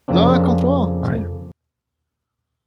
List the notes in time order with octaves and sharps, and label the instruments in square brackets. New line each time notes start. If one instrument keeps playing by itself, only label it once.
[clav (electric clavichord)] F2 C#3 A#3 C4 D4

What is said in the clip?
No, es comprobado. Ah, sí.